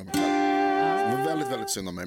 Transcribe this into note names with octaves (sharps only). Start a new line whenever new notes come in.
D4 F4 G4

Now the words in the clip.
av mig själv. Ja. Det var väldigt, väldigt synd om mig.